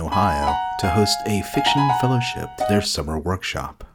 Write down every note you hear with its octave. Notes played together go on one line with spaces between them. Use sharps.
G#5 B5
B5
F#5 A#5
F5 G#5
F5 G#5
F#5 A#5
G#5 B5
F#5 A#5
D#5 F#5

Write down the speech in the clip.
Ohio to host a fiction fellowship to their summer workshop.